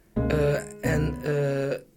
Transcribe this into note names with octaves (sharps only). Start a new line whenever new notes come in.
C#2 B2 G#3 A#3 C#4
C#2 B2 A#3 B3 C#4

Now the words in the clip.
eh, en eh,